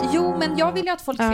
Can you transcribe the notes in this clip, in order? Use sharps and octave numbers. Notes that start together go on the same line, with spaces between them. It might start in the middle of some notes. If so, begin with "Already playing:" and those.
Already playing: F2 F#3 G#5